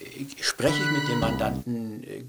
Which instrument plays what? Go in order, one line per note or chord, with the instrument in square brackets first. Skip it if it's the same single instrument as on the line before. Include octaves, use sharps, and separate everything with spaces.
[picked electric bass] D3 [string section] B5 F#6
[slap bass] C2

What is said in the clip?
spreche ich mit dem Mandanten?